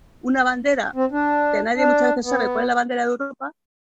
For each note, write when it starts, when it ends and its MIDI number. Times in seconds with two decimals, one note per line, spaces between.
0.96 1.05 60
1.12 1.61 62
1.76 2.13 62
2.24 2.65 59